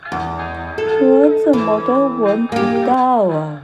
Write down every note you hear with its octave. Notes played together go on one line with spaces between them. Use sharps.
E2
A4
E3
A#3 G4